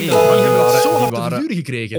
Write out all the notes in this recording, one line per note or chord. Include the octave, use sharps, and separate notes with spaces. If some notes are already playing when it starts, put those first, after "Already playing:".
B3 G#4 A4 B4 E5 G#5